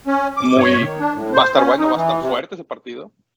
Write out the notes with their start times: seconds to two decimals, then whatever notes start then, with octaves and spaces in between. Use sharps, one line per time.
0.07 C#4
0.37 D6
0.59 C#5
0.85 D#3
0.99 D4
1.15 A2
1.33 C5
1.55 C#4
1.79 D#4
1.96 E3
2.21 C3